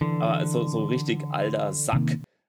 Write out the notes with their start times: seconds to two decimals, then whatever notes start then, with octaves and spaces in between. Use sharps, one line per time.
0.01 D3 E3
1.93 C3 D#3 A#3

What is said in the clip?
Aber so, so richtig alter Sack,